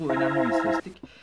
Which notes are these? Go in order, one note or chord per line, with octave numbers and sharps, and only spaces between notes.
E4 C5 E5 F5 G#5 A#5